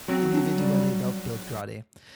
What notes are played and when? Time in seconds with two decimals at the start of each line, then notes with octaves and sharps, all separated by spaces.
0.08 F#3 C4
0.32 D4
0.55 G3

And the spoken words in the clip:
individuelle Weltbild gerade,